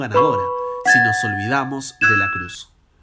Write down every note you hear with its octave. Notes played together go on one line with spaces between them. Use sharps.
B4 B5 C#6
F#5 G#6 A6
E6 F#6 G#6 E7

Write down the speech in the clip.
ganadora si nos olvidamos de la cruz.